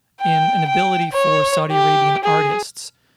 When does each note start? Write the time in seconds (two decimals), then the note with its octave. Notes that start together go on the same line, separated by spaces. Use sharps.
0.21 G5
0.68 G5
1.13 C#5
1.71 G4
2.24 G#4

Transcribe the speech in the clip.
in an ability for Saudi Arabian artists